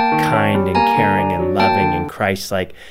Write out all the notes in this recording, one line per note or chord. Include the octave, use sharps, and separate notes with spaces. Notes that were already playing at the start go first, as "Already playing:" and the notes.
Already playing: A#3 G5 A5
D#3
C#4
G3
A#3 G#5 A#5
D3
D4
F#3
A#3 G5 A5
D3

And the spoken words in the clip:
kind and caring and loving and Christ like